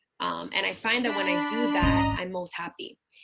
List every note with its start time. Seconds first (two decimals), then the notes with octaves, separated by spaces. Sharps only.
1.06 D4 B5
1.82 G#1 C#4 D#5 A#5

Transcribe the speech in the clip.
Um, and I find that when I do that, I'm most happy.